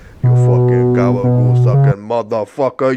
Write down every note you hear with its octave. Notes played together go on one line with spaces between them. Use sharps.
B2
B2
C#3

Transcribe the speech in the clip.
you fucking gabagoo sucking motherfucker.